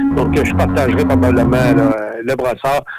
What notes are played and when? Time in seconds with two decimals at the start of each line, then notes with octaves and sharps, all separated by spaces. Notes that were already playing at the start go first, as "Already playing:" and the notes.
Already playing: C#4
0.11 D#2
0.31 F1
0.49 F#2
0.69 F#2
0.88 F#2 C4
1.07 F#2
1.26 D2
1.45 C3
1.60 C4
1.65 C3 C#4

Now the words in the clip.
Donc, euh, je partagerais probablement là, le brassard.